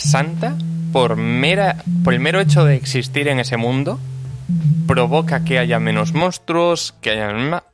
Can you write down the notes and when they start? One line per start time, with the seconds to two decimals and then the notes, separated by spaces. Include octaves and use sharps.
0.04 D3
0.13 E3
1.86 F3
2.16 E3
2.45 D3
2.74 C3
4.49 F3
4.55 E3
4.64 D3
4.71 E3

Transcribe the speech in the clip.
santa, por, mera, por el mero hecho de existir en ese mundo, provoca que haya menos monstruos, que haya.